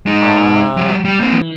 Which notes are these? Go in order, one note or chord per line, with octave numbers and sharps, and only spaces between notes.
G#3 D#4
F#3 G3
G3
A#3 C4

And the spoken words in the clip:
Ah. Mm.